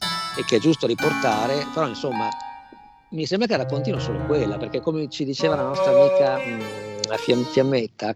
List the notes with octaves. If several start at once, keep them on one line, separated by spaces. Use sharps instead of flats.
E4 A4 F#5
C#6
A3 C#4 G5 F#6 D7
B3
G5 G#5 A#5
C3
D4
D#2
D2
D#4
F#3
F#3
C4
A4
A#4
D#4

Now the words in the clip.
e che è giusto riportare, però insomma mi sembra che raccontino solo quella, perché come ci diceva la nostra amica mh, Fiammetta,